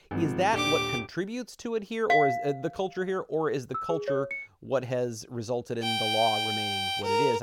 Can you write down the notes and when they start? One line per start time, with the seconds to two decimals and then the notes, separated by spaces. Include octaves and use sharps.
0.11 G#1 F3
0.53 D#1 D4 G4 D6
2.10 F5
3.74 E6
3.90 G#4
4.08 C#5
4.31 C#7
5.82 G5
7.03 A#4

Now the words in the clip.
is that what contributes to it here, or is uh, the culture here, or is the culture what has resulted in the law remaining what it is?